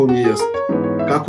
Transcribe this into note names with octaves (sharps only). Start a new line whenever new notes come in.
F#4
G#4
A#4
C#5
G#2 E3 B3
C#5
E5